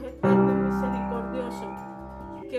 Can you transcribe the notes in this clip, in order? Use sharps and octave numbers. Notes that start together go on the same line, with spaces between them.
C2 E3 G3